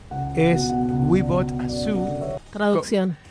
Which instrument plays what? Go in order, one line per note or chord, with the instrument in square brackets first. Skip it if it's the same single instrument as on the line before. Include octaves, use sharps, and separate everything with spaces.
[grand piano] C#2 F#5
F#5
F#5
B2 F#5
F#5
F#5
C#2
F#5
D5 F#5
B2
F#2 D5 F#5
D5 F#5
D3
C#5 E5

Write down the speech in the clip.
Es We Bought a Zoo. Traducción.